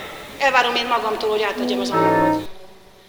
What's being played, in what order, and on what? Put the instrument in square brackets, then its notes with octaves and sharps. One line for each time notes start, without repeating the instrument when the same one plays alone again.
[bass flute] B3
[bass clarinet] G#2 [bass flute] E3 [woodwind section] C#4 A4 [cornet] D#4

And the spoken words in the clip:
Elvárom én magamtól, hogy átadjam az anyagot.